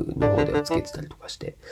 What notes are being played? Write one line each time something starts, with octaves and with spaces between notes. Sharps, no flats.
D3 D4
D3
D3
E3